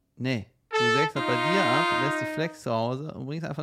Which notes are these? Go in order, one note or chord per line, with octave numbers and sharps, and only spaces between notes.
A4
D#4 F4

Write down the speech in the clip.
nee, du sägst das bei dir ab, lässt die Flex zu Hause und bringst einfach